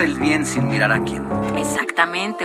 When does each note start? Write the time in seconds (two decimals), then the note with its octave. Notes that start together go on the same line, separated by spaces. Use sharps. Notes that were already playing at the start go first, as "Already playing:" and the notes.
Already playing: C2
0.21 C2
0.57 C#3
0.94 C#2
1.30 G#2 C#4
1.54 D4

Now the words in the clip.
el bien sin mirar a quién. Exactamente,